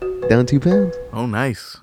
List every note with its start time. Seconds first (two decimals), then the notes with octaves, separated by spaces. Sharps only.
0.02 F#4
0.22 B4
0.71 B4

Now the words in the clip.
down two pounds, Oh, nice.